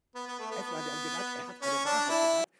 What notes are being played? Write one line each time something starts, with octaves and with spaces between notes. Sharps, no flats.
B3
B3
A3
B3
B3
C#4
D4
E4